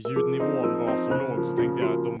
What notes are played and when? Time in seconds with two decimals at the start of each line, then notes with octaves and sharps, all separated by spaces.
0.05 A#4
0.16 F3 G#4
0.40 C4 D#4
0.64 F3 A#4
0.87 C4 D#4
1.10 C#3 C5
1.34 F3 A#3
1.58 C#3 F4
1.81 F3 A#3 F#4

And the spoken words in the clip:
ljudnivån var så låg så tänkte jag de